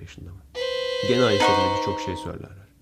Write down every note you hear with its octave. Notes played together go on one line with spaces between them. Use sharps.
B4 C5
D#4 F#5 C#6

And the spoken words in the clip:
yaşında mı? Gene aynı şekilde birçok şey söylerler.